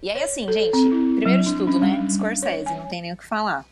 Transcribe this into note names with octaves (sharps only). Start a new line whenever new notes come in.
C#5
A4
C4
E4
F#3
D4
C#4
G3
C#5
G#5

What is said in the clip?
E aí, assim, gente, Primeiro de tudo, né? Scorsese, não tem nem o que falar.